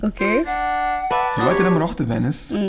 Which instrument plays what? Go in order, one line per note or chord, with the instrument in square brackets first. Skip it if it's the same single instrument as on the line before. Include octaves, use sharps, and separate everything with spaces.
[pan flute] F4 [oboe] C5
[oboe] D4 [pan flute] F#5
[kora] B4 D5 E5 [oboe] A5
[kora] F#3 D4 [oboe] A5 [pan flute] D#6
[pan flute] G4 [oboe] C#5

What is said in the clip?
okay. في الوقت لما رحت فينيس.